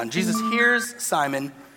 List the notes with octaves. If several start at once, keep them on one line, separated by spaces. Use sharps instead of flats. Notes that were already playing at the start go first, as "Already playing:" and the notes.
A3
D6
G6